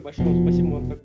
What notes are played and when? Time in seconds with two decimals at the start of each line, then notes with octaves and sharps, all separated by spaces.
0.18 F1 B2 F3